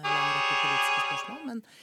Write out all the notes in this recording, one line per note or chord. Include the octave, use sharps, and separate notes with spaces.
G3 G#4 C#5